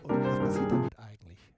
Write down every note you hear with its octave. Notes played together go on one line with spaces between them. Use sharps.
C3 G3 D4 A#4
C5
G2 D#3 G3 A#4
G#4
C3 F3